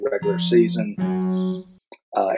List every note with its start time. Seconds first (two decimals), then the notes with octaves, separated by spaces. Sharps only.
0.22 F3 A#5
0.98 F#3 F#4 C#5 G#5